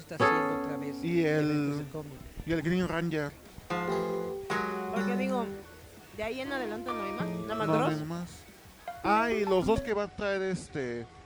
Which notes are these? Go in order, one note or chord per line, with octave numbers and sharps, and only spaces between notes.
B3 C#4 G#4 A4
G#2 F3
A1 E3 G4 G#4
F#3 G#3 F#4 A#4
G3 F#4 A4
D#3 F4
D#4 D6
A2 F3 G#4
E5 E6
F5
E4
E5
G4
A5
C4
C#5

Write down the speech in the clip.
está haciendo otra vez Y el-. Y el Green Ranger. Porque digo, de ahí en adelante no hay más. Nada más No, Dross. no hay más. Ah, y los dos que va a traer este.